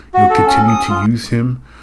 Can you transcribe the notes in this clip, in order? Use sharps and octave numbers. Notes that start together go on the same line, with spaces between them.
F#4
A4
C#4
D#6
F4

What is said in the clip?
You know, continue to use him.